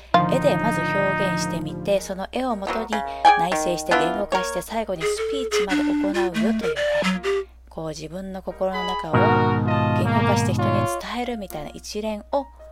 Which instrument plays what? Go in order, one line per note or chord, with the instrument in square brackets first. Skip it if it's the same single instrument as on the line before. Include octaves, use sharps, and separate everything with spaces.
[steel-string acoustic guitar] A2 D3 D#3 [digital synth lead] F3 [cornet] D#4 [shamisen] F4
[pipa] F#3 A#3 B3
C#3
G#4 D5 G5 G#5
D#3
B3 D4 E4 F4
A#4 C#5
[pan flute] G#4
A4
G#4
D4
F4
A3
A#4
D5
F#3
G4
[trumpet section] G#4 B5
[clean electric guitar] G#2 B2 D#3 [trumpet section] F#4 A#4
[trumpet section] F4 D#5 A5
A#3
F4 C#5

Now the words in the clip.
絵でまず表現してみて、その絵をもとに内省して言語化して最後にスピーチまで行うよというね、こう自分の心の中を言語化して人に伝えるみたいな一連を